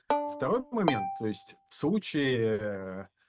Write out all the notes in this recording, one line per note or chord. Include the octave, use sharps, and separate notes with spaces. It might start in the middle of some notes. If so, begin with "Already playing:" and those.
D4
G5